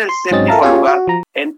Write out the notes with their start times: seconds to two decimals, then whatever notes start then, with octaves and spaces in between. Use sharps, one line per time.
0.09 C6
0.31 G#2 F#3 C4 C#4 D#5 A6
0.48 A4 A#4 E5 F5 A5 A#5
0.62 C#4 F4 G4 G#4 C#5
0.88 F#4
1.07 F3 A#5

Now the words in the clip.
el séptimo lugar en